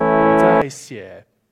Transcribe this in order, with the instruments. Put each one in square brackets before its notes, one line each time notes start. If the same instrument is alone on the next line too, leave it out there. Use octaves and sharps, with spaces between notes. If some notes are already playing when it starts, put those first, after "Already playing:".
Already playing: [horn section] E3 A3 C#4 E4